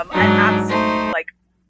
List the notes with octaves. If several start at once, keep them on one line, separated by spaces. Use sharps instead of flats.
G#2 F#3 D4 D#4
A3 D#4 C5